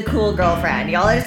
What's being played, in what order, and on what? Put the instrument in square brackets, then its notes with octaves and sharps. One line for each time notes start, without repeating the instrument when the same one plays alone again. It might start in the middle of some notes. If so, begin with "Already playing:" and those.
[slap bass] D#2
F1 C#2 G2 C#3
G#3
D#1 E3